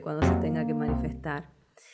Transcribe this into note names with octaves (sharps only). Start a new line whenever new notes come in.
F2 C3 F#3 A#3
C2